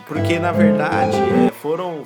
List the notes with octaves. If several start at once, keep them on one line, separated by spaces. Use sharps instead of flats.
G2 E4 E5
D3 F3 G#3
F2 G5
G#5
G4 G5
D3 F#3 B3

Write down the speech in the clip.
Porque, na verdade, é, foram.